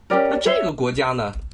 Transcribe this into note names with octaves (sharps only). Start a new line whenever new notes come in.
C#4 G4 A#4 D5
C#5 E5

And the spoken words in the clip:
那这个国家呢